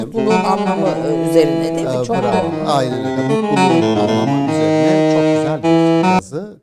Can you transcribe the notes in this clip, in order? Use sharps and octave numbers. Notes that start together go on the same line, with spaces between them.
C3
F#3
G#3
G#3
F#3
E3
D#3
E3
F#3
G#3
F#3
E3
D#3
C3
C3
C3
A3
G#3
F#3
E3
A2
G#2
A2
C#3
D#3
E3
F#3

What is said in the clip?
Mutluluğun anlamı e, üzerine değil mi? E, çok bravo. Da... Aynen öyle. Mutluluğun anlamı üzerine çok güzel bir yazı.